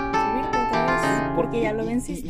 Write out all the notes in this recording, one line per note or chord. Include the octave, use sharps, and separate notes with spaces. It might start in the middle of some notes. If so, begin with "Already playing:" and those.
Already playing: A#2 C#4 G4
G3 A4
B2
A4
E3 G4
F4
C#3 D#4